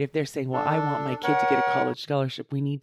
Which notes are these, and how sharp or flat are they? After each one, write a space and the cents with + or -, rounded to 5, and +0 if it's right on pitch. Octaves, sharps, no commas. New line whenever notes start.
D4 +0 A4 +0
A#4 +35 C#5 +0 F#5 +10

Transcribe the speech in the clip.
If they're saying, well, I want my kid to get a college scholarship, we need